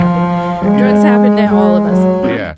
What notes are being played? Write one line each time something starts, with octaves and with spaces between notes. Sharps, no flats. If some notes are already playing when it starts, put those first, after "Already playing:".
Already playing: F3
G#3
G#3
F#3